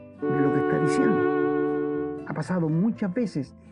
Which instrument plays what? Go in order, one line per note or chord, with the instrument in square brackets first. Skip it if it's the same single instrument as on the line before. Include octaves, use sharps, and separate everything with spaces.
[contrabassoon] D3 [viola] F#4